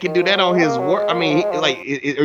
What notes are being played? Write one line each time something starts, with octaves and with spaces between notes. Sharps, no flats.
D#3
F3
F#3
G#3
C4
A#3
F#3
G#3
A#3
F#3
F3
G#3
F3
F3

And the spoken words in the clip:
can do that on his work. I mean, like, are